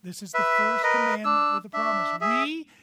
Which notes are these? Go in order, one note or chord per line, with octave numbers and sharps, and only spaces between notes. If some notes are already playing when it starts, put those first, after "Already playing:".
B4 E5
A#4 B4 D#5
D4 E6
D4 E5
G#4 E5